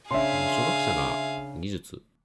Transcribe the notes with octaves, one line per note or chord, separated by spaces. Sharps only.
C#3 D4 G#4 E5 F5 C6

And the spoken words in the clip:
あの、初学者が技術、